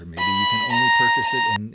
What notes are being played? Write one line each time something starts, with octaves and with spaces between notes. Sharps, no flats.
B5
A#5
A#5